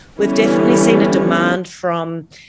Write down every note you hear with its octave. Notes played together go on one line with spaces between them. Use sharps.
D3 E3 G3 B3 C#4